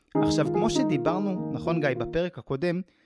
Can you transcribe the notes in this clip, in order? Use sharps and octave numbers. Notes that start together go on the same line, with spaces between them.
D#3 G#3 D#4 G#4
F4
G#4
F4
D#4
F4
D#4 G#4
D#3 A#3
F4
F4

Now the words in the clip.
עכשיו, כמו שדיברנו, נכון גיא, בפרק הקודם,